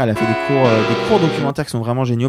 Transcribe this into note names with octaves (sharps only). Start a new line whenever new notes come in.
C#3 E4 F4 E5 F#5
B2 G3 A#4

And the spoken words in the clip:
Elle a fait des cours, euh, des cours documentaires qui sont vraiment géniaux.